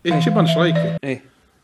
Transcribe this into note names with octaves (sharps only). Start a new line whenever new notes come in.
E3 F5
E3
E5
E3
D5